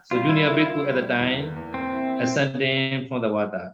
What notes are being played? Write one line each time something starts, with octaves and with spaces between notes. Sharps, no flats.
G3 F4
D4 E4
E4 F4
F4
G3
G3
E2
A#3
E2
A#3 C4
E4
E4